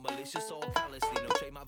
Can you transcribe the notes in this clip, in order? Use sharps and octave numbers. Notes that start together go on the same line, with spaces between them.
C#4
A3
B3
E4
A4
C#5
B4
C#5